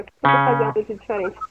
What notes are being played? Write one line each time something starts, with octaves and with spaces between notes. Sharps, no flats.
C#3 C#4